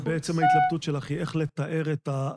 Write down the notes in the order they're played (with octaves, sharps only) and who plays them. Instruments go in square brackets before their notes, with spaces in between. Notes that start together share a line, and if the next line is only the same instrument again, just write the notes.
[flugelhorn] F#5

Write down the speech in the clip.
ובעצם ההתלבטות שלך היא איך לתאר את